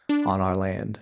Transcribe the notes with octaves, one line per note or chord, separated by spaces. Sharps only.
D4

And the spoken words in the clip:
on our land.